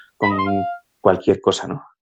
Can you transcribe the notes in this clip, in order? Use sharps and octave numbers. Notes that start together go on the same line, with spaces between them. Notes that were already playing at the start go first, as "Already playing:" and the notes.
B5
D#5
C6
F5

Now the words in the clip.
con cualquier cosa, ¿no?